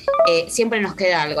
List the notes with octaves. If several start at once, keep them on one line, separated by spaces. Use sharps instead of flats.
C#5
D6
E5
D#6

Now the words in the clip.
eh, siempre nos queda algo.